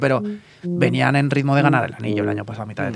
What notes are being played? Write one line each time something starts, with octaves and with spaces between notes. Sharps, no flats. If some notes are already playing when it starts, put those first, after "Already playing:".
G#3
F3
D#3
G#2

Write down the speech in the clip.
pero venían en ritmo de ganar el anillo el año pasado a mitad de Mm.